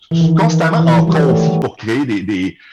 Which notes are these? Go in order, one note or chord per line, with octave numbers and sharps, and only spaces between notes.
E3
D#3
E3
F3
F#3
G3
A3